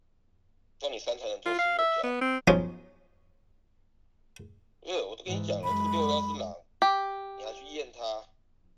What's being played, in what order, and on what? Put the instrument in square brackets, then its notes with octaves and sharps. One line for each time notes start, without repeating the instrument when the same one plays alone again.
[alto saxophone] F4
F5
E5
B3
C4
[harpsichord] B1 F3 C#4 D#5
[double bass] G#2 E3
[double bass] F#2 G#3 [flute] B5
[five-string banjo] G4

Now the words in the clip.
那你三才能做十预言家。不是，我都跟你讲了，这个六要是狼，你还去验他，